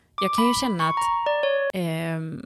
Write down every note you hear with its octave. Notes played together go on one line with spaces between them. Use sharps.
D6
B5
C#6
A#5
D5
C#5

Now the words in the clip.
jag kan ju känna att Eh,